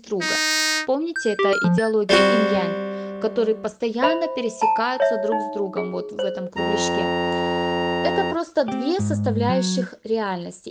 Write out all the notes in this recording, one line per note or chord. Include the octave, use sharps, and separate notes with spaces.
D#4
G6
G4
F6
F3
A6
G3 C4 F#4
C5 E5 B5
A5 A#5
C#5 E5
D#4
G#4
C5
F2 A#5
C4 G4
G#2
F#3